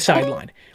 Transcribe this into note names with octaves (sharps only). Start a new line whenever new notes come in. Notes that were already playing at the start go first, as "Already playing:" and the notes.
G4
E4
C#5